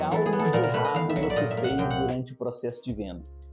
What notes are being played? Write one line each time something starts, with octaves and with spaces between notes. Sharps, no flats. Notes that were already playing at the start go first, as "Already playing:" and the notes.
Already playing: E2 F#3
E3 A4
G#4
B3
A4
A#2 A#4
A#4
A3 B4
D#5
E2 F5
E5
F#3
E5
D5
A#2 D#5
E5
A#3
F#5
F#2 G5
F#5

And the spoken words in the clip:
algo de errado você fez durante o processo de vendas.